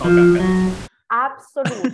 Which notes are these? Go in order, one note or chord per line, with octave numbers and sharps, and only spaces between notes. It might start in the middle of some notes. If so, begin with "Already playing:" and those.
F3
F#3